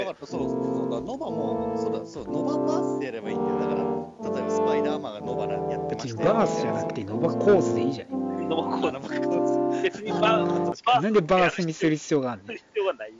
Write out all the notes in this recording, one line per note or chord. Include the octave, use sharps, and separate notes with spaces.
C3 F3 A#3 E4 A4
A2 E3 A#3 E4 A4
C3 G3 D4 F4 A4
E2 D3 G3 A#3
G2 F3 A3 D4 A4
E2 D3 G3
G1 F2 E3 A3
A#2 F3 A3 C4 F4
G2 F3 C4
C3 G3 D4 F4
G2 D3 F3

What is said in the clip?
あだからそうそうそうだノバもそうだそうノババースでやればいいんだよだから例えばスパイダーマンがノバなやってま別にしたよバースじゃなくてノみバコーズでいいじゃノバコアたいなノバコーズ別にバあ確なんでバースにする必要があるの必要がない。